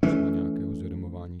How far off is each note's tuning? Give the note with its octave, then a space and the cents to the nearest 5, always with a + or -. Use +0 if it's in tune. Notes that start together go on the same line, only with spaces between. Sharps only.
E3 +0 A3 -20 C#4 +25